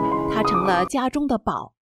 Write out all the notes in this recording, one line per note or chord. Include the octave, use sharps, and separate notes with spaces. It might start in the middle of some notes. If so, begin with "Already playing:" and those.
Already playing: C#3 E3 G#3 B5
C6
D#6
D6
D6